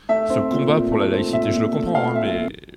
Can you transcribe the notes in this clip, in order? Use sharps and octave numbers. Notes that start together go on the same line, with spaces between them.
A3 E5
C4
A#2
A#2
A3
C4
A#2 E5
A#2
A3
C4 F5
A#2 E5